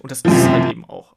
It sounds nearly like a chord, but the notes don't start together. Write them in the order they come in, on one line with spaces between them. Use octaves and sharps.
F3 F#2 C3